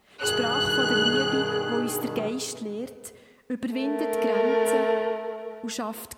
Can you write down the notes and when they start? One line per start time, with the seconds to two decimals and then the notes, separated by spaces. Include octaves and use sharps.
0.22 G2 B2 D#3 G#4 F#6
3.75 A3 A#4